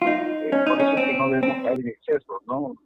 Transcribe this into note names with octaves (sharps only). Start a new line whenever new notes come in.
F4
D#4
C#4
D#4
C#4
C4
C4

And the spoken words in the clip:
Eh, por eso es que no debemos caer en exceso, ¿no?